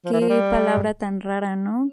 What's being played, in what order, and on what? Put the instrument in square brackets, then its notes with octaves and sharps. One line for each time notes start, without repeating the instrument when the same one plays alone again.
[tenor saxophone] F3
E3
F3
G3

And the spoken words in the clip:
Qué palabra tan rara, ¿no?